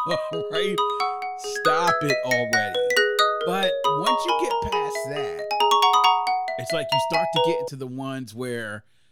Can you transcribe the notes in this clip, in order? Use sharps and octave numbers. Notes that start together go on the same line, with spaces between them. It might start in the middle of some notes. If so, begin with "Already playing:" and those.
Already playing: B5 D#6
D#5
G#4
G#4
G#4 B5 D#6
D#6
F#5 C#6 E6
F#5
G#4
G#6
B4 D#6 F#6
E5 E6 G#6
D#5 B6 D#7
D#5 A#6 C#7
F#5 F#6 A#6
B4
B6
G#4 F#6 A#6
D#5 D#6 F#6
A#4
C#5
G#4 B5 D#6
D#5 A#5 C#6
A#4 G#5 B5
A#4 A#5
G#4 G#5 B5
E5
G#4
D#5
G#5
G#4 A#5
A#5 C#6
F#5 A#5 C#6
B5 D#6
F#5 A#5 C#6
F#5
E5
E5
E5 A#5
E5 G#5
B4 A#5